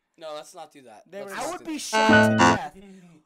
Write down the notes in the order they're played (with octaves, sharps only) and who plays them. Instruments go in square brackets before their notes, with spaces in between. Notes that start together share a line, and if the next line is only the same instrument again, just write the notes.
[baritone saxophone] A3
[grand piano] A2 D#5 F#6
[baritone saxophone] F2